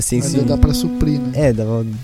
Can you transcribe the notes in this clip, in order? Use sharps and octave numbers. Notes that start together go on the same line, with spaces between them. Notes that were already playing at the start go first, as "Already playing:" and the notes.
D#3
E3
C#4
B3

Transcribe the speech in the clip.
Sem Ainda se... dá pra suprir, né? É, dava,